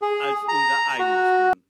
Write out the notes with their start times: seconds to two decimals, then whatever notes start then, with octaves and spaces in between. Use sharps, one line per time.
0.02 G#4
0.48 A#5
0.99 F#4